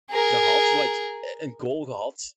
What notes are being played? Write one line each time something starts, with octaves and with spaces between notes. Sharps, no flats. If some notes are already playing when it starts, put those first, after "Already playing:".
G#4 A#4